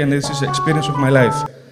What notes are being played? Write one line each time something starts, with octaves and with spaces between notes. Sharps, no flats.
C#3 C#4
F#4
D3 G4
B4
D3 A4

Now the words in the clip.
And this is experience of my life.